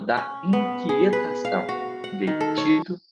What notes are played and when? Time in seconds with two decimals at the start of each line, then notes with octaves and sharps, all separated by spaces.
0.17 C#4
0.53 B3
0.89 G#4
1.13 B4
1.45 F5
1.69 F#4
2.04 F#5
2.27 D#3
2.40 A4
2.57 C#5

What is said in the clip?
da inquietação, detido